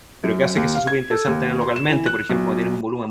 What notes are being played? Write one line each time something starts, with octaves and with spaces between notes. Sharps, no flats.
F#2
D#2
F5
G#6
A4
D#2
C6
E7
E3
F#6
B1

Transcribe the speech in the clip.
pero que hace que sea súper interesante tener localmente, por ejemplo, cuando tienes un volumen